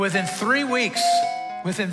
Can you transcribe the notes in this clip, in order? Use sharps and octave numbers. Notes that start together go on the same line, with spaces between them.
C4 F#5
B2 F#5
C4 F5
F3 F5
E4 F#5
G#3